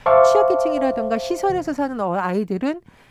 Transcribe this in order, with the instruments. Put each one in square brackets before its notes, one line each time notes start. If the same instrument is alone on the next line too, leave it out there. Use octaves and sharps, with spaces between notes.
[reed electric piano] C5 E5 F5 A5 C#6 D6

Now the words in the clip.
취약계층이라던가 시설에서 사는 어, 아이들은